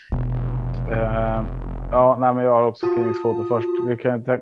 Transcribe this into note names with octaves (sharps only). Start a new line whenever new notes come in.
F1 B2
F4 F#4 A5 D#6